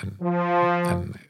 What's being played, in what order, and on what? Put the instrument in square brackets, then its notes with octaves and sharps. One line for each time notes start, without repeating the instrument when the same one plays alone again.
[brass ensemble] F3